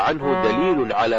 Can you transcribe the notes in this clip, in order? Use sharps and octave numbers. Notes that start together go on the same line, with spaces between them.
F#3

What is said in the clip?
عنه دليل على